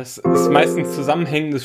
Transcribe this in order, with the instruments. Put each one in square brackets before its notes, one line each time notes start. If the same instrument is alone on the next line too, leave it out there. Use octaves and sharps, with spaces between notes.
[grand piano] F3 C4 F4 [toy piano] G4
[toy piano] G#4
A#4
C5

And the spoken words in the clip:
es ist meistens zusammenhängendes